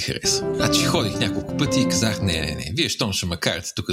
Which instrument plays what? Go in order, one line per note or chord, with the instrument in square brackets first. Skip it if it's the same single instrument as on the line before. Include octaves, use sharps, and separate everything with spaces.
[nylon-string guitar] C3 G3 G4
E3 G3 C4 E4
D2 D4 D5
C3 F3 C4 E4
A2
G3 D4
D2
C3 F3 C4
A2 C4 C5
F3 C4
A2
E3 G3
A2